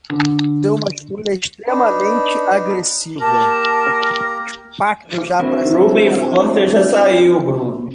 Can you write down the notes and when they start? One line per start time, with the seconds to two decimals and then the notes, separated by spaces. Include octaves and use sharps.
0.10 D3
1.67 B3 D4 D#4
3.21 A#3 G4 A#4 A5 A#5
5.40 C4 D4 E4 F#4 A#4 C5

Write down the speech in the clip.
tem uma escolha extremamente agressiva. Pacto já para Ruben Foster já saiu, Bruno.